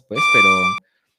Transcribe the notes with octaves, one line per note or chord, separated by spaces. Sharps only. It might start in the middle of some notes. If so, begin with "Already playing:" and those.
D6